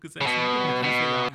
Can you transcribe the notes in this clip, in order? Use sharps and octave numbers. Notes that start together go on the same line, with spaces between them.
C#3
B2
B2